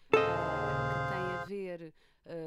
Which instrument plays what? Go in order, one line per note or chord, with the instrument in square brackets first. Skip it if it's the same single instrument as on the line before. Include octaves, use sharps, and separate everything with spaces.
[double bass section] D#2 A#2 C#3 [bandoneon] G#4 C5 F5 [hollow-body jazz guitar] A4 D#5